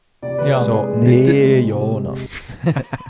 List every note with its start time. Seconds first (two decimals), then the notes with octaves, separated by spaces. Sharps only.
0.22 C3 D5
0.38 C3 B4
0.55 G#3 G#4
0.71 C3 G#4
0.88 G#3
1.05 C3
1.21 C3
1.37 G#3
1.54 C3
1.70 C3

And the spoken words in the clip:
Ja. So, Nee, Jonas.